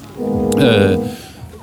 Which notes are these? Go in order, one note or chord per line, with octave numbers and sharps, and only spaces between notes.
D#3 G#3 A#3 B3 G#4 A#4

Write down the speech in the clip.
Øh,